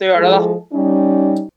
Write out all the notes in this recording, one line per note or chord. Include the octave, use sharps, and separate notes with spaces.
F3 G#3 E4 A4
G3 C#4 D#4